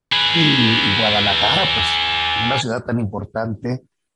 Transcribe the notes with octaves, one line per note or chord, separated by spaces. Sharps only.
G#4 B4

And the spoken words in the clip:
Y, Guadalajara, pues, una ciudad tan importante,